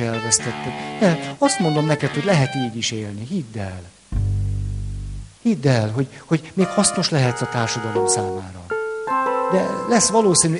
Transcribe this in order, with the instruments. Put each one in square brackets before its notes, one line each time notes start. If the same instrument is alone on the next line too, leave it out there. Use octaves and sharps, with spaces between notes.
[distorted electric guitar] A4
D2
C#3
G4
F#5
A4
D2
A#3
G5
[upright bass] G1 D3
[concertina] F4 D5 D#5
G#4 A#4 F#5
[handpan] F#4 A#4
[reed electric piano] A4 F6
[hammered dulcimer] C4 C5 [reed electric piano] A5
[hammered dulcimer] A4 [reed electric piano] B4 B5